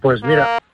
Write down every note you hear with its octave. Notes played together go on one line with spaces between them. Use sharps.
A#3